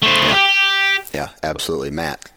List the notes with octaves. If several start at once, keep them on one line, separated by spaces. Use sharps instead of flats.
A3 C5
G4